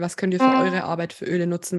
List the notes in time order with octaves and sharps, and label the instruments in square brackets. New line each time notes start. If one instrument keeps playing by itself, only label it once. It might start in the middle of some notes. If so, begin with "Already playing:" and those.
[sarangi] C4